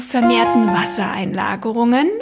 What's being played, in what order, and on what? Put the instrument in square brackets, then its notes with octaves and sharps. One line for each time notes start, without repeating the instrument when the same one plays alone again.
[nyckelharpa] F4 [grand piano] F5
[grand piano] G#5
A5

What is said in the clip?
vermehrten Wassereinlagerungen